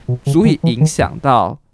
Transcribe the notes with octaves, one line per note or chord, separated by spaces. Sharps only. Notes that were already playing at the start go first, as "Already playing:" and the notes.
B2
C#3
D#3
E3
D#3
E2